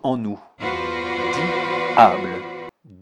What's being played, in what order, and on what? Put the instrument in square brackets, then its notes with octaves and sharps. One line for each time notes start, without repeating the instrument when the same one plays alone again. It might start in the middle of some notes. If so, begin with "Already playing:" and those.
[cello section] E2 F4 F#4 B4 C5 D5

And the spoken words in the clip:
en nous. Diable,